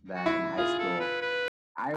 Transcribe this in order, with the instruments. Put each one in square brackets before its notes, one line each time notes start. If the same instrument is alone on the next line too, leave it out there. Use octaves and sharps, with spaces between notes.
[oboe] F#4
[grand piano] E4
[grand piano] F4 [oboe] G#4
[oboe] A4
B4
B4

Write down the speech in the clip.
that in high school, I